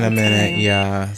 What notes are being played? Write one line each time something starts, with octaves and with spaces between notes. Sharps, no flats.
E7
C#7
F7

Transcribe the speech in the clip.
a, in a minute. Time. Yeah,